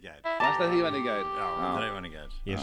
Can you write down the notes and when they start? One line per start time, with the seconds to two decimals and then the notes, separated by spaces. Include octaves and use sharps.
0.25 E4
0.40 G4 A5 A#5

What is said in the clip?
gær. Varstu að þrífa hann í gær? Já, Já. dreif hann í gær. Ég